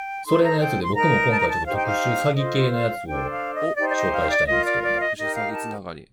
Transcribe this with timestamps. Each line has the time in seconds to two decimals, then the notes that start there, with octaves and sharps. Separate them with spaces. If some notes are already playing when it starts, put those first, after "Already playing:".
Already playing: G5
0.24 D#4 A4 C5 C6
0.42 A#5
0.60 G5
0.83 C6
0.95 D#4 A#4 A#5
1.31 A5
1.39 A#5
1.48 A5
1.66 D#4 G4 C5 F5
1.75 G5
1.85 F5
2.36 F4 A4 C5 D#5
2.71 F5
3.06 D4 A4 C5 G5
3.29 F5
3.53 D#5
3.77 D#4 G4 C5 D5
3.89 D5
3.95 D#5
4.13 F5
4.29 D5
4.47 F4 A#4 D#5
4.64 D5
4.83 D5
4.96 F5
5.01 D#5
5.18 D#4 G4 A#4 D#5
5.35 F5
5.54 A5